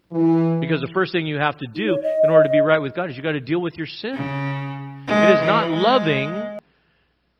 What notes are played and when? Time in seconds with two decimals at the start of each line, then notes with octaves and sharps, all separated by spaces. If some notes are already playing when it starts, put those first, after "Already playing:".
0.11 E3
1.75 D#4
1.87 C#5
2.03 D#5
2.22 D#5
2.43 D#5
4.14 C#3
5.08 G#3
5.40 E3
5.76 G#3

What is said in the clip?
Because the first thing you have to do in order to be right with God is you've got to deal with your sin. It is not loving